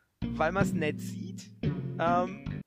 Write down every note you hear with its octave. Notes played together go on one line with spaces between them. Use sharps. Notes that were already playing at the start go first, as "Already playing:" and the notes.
A#1 A#3
A2 F#3 G#3 B3
C3 F3 F#3 A3
A1 A#3 B3 C#4
C#3
G1 F#2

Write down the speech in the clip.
weil man es nicht sieht. Ähm,